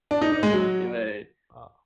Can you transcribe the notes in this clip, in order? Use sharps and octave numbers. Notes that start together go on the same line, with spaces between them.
D4
D#4
D#4
G#3
F#3